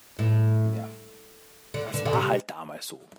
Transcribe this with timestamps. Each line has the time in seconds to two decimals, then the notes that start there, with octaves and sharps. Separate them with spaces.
0.19 A2
1.74 D3
1.94 D3
2.05 D3
2.13 C3